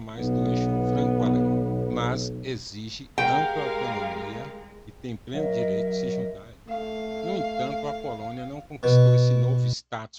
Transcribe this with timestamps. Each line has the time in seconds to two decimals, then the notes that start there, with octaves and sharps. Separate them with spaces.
0.18 B1 B3
3.18 G#3 G4 A#4 F5 G5
5.34 F#3 A#4 D#5 E5
6.69 A3 F5
8.83 B2